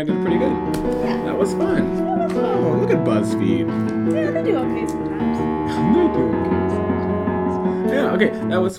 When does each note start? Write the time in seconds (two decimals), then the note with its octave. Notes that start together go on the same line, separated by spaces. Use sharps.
0.09 F#3
0.27 D#2
0.46 D#3
0.66 D#3
0.85 B3
1.03 D#2
1.22 D#3
1.41 F#3
1.60 E4
1.79 F#3
1.98 E4
2.16 F#3
2.35 B3
2.54 B2
2.74 F#3
2.92 E4
3.11 A2
3.30 A2
3.48 E3
3.68 A2
3.87 A2
4.06 E3
4.25 E3
4.43 E3
4.62 D#2
4.82 D#3
5.00 D#3
5.20 D#2
5.38 D#2
5.57 D#3
5.77 D#2
5.96 G#3
6.14 E3
6.33 F#2
6.51 F#2
6.71 G#3
6.89 F#2
7.09 G#3
7.27 F#2
7.46 F#2
7.65 F#3
7.84 A3
8.03 A3
8.23 A3
8.41 A2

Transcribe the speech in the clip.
I did pretty good. Yeah. That was fun. That was fun. Oh, look at BuzzFeed. Yeah, they do okay sometimes. they do okay sometimes. Yeah, okay, that was